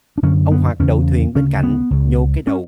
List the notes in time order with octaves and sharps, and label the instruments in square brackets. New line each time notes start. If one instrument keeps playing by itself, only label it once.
[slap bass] D4
F#2 D3 C#4
B3
E2 C#3 C#4
D2 C#3 C#4
B3
C#2 C#3
C#4